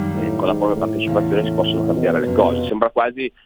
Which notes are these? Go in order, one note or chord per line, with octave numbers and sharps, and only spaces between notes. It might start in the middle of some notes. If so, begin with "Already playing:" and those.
Already playing: F#2 D#3 G3 A#3
A2
G#2
A2
E2 C#3 E3
A2
B2
F2 C3 F3 A#3 C#4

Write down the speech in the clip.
eh, con la propria partecipazione si possono cambiare le cose. Sembra quasi